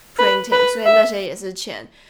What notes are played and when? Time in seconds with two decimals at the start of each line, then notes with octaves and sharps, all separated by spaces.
0.19 B4
0.52 B4
0.86 E5